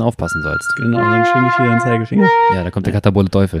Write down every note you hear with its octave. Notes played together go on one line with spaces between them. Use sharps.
F6
F4
A#4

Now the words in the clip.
aufpassen sollst. Genau, dann schwinge ich wieder den Zeigefinger. Ja, da kommt der Katabole Teufel.